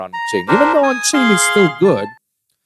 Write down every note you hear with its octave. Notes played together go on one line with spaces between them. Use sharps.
A#5
D4 G4 A#4 C5
G#5 D#6
G#4 F5 C6
A5